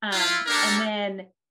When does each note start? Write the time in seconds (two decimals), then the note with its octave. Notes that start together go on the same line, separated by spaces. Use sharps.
0.11 E4 F4
0.46 A#3 D4 G4 A4 A#4